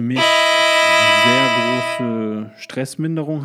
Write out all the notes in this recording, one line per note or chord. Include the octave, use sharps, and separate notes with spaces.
E4 D#5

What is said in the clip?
mich sehr große Stressminderung